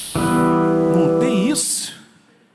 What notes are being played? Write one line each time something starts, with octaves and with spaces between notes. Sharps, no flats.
E3 G3 B3